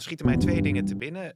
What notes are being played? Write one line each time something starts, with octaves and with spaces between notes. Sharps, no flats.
B2
E2
G2